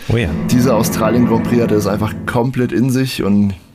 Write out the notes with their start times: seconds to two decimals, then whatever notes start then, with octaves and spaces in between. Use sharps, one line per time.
0.19 F2 G#2 B2 E3 F#3 A3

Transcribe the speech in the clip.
Oh ja. Dieser Australien Grand Prix hatte es einfach komplett in sich und